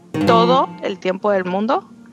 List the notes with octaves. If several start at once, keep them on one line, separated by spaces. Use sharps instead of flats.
D#3
G2
F3